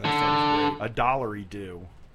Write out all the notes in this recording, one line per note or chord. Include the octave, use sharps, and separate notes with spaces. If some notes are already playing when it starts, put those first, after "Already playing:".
D3